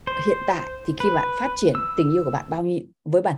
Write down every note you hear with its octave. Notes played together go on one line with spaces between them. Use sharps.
C5
B4
E6